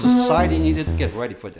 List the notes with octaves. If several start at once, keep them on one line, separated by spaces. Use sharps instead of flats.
B3
D#2
E2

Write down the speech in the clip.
society needed to get ready for this.